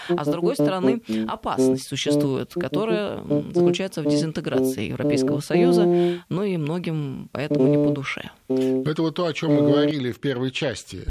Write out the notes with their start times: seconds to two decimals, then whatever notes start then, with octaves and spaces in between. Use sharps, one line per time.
0.09 F3
0.26 D3
0.42 F3
0.59 D3
0.83 C3
1.08 A2
1.58 C3
2.07 D3
2.56 F3
2.72 D3
2.89 F3
3.30 D3
3.55 F3
4.05 D3
4.54 C3
5.03 D3
5.16 C3
5.27 D3
5.54 F3
7.50 D3
7.59 C3
7.67 D3
8.50 C3
9.48 D3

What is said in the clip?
А с другой стороны, опасность существует, которая заключается в дезинтеграции Европейского Союза, ну и многим поэтому не по душе. Это вот то, о чем мы говорили в первой части.